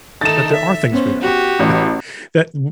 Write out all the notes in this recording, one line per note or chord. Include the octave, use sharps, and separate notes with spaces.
D#3 A3 D#4 A6 E7
E5
B3 C#4 C5
F#4 G4
A1